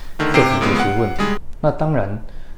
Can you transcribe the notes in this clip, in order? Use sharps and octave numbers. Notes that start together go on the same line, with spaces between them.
D3 D#3 A3
C3 G4 G5 C7 D7
A#2 C#3 G#3 B3
F#5
G3 G#3 G#4